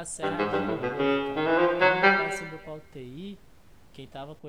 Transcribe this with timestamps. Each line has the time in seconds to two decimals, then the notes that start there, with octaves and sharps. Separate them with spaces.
0.23 G2
0.38 G#2
0.52 G2
0.68 A2
0.83 B2
0.98 C#3
1.36 D#3
1.46 E3
1.58 F3
1.81 F#3
2.03 G3